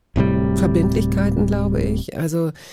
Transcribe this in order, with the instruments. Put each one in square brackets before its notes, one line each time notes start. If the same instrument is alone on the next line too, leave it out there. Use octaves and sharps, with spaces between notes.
[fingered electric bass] D1 A2 C3 G3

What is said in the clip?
Verbindlichkeiten, glaube ich. Also